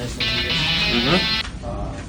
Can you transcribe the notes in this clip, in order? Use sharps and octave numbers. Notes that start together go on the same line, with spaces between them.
A3
E3
D#3
E3
G#3
F#3
A3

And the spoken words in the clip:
esos días, ujú. ah,